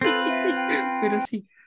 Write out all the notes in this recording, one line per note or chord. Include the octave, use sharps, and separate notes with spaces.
C4 F4 A4 B4
E5
G5